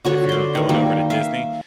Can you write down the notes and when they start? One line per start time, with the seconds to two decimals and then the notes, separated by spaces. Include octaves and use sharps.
0.05 D3 F#4 C#5
0.29 D5 C6
0.55 D#3 E3
0.69 D#3 G3 A#3
1.10 E5 F5